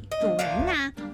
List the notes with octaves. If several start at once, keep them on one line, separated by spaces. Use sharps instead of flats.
D#5
A#2 F3 A3 D4 F5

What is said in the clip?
主人呐、